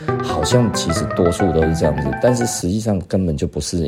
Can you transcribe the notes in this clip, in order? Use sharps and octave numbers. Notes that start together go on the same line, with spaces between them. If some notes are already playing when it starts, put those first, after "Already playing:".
Already playing: D#3
B2 G4
G4
C4 F#4
A4
B2 B4
G3 C5
E5
A2 D#5
D#5
A3
E5
C4 F#5
E3 G5
B2 A5
A5
A3
G5
C4 A5
F#5